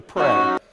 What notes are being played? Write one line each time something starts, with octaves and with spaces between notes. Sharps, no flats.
F#3 C#4 D#4 F#4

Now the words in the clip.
pray.